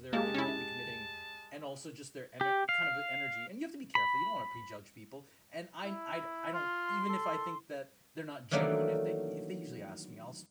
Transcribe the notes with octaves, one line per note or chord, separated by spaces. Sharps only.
G#3 A#3 G4 A5
C#4 E4
G4
F5
B5
E4
F4 C6
A4
D#3 E3 F#3 A3 A#3 D4